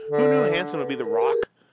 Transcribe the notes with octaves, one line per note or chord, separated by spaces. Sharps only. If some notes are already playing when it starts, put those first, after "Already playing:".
Already playing: A4
D3
B4
A#4
G4
G#4